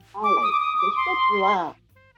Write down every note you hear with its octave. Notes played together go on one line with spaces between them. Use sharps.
D6
D#6
D6
D#6
D6
C6